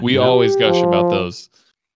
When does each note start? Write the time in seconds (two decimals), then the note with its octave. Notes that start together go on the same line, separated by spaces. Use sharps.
0.16 G4
0.67 F3